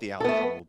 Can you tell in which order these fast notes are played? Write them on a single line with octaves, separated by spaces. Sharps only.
A4 B3 A3